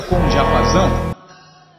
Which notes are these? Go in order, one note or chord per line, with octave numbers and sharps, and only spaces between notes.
E1 E3 F#3 A#3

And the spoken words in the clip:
com um diapasão.